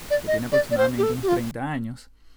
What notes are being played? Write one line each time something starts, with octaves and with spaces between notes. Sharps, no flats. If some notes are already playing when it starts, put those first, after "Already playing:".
D5
D#5
D5
D5
C5
G4
A4
G4
F4